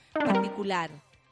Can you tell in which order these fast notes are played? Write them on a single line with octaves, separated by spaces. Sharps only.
D#4 D4 C4 G3 A#4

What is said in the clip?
particular.